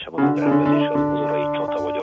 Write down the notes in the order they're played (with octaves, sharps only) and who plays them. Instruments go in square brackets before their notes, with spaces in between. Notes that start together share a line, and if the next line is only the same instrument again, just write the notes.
[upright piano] C#3
[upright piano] D3 [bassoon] F#4
[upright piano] C#3 [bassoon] D4
[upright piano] D3 [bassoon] C#4
[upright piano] D3
[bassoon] E4
D4
[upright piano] D3
[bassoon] D4